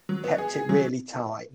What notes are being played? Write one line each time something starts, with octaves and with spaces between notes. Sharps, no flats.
F#3
B3
G#4
G#4
F#3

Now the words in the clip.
kept it really tight.